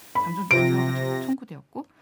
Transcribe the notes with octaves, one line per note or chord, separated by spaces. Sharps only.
B5
C3 F3 A#6 D7